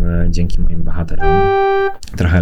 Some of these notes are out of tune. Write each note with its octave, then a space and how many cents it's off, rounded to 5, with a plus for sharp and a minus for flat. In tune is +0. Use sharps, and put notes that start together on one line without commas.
G4 +0 G5 +0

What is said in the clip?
dzięki moim bohaterom trochę